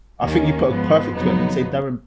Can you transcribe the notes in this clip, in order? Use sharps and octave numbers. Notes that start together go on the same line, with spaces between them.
D#2 D#3 A#3 C#4
G#2 F3 B3
F2 C#3 F#3 B3 D#4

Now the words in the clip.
I think you put a perfect tweet. Did you say Darren?